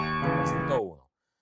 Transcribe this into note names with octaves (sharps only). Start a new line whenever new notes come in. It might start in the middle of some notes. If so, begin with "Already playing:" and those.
Already playing: D#2 C#6
C#3 E3